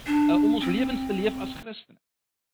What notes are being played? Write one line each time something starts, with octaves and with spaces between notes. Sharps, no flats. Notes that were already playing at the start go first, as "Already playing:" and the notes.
D4
C4